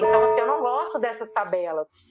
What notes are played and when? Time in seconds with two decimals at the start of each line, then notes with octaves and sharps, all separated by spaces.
0.01 A4 E5 A#5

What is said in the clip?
Então, assim, eu não gosto dessas tabelas.